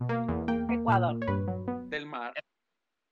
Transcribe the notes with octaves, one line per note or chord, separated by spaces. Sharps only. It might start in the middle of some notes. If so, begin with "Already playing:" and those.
Already playing: B2
A#3
E2
A#3 G5
A#3
A#2
A#2
C#5
G2 B4
F#3
B3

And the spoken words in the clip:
Ecuador. Del mar.